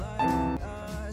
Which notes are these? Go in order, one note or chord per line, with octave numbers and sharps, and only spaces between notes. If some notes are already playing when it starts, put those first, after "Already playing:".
F2 C3 E3 A5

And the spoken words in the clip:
like a